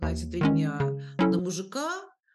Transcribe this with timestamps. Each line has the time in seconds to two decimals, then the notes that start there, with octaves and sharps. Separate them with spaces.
0.02 D#2
0.41 D#3 G#3 C#4
0.80 C#3
1.19 F#3 C#4 E4 A4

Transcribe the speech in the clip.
на эти три дня. На мужика,